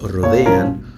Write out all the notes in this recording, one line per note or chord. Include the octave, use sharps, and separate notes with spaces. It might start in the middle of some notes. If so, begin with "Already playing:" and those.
A#2 C#5
F3 C#4 A#4